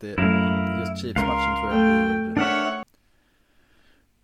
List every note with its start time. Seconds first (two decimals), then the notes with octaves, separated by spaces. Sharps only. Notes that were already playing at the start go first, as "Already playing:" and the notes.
0.18 F#2 A2 E4 A#4 F5
1.16 C#2 A#4 F5 C6
1.69 A3 G5
2.37 D4 A#4 C#5 E5 F#5